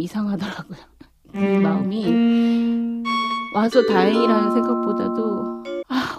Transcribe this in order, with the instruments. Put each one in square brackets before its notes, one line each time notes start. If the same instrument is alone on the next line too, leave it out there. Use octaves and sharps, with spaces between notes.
[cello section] G3
[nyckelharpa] A#3
C#6
[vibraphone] D4 F#4 G4 A4 B4
B3 C#4 F#4 G#4 A4
A#3 F4 D#5 G5 C6 E6
D4 F4 C#5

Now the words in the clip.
이상하더라고요. 그 마음이 와서 다행이라는 생각보다도 아